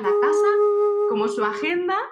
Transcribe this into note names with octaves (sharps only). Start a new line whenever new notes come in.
G#4